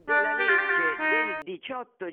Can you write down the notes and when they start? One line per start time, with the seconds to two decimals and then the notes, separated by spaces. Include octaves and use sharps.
0.09 D4
0.39 G4
0.49 F4
0.58 G4
0.70 F4
1.00 D#4